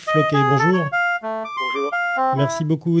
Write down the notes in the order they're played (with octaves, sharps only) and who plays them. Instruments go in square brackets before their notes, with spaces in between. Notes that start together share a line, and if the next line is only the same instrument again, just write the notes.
[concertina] D#5
G#4
A4
C#5
F5
A3
D6
C6
D6
F5
C4
E4